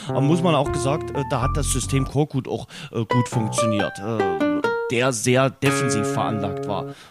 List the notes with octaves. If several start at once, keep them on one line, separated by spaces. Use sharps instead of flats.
C3
E2 A#2 F4
A5
F1 D6
F#1
B4
B1
D5
G5
G4
D4
A#4
C#3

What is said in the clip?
Aber muss man auch gesagt, äh, da hat das System Korkut auch äh, gut funktioniert, äh, der sehr defensiv veranlagt war.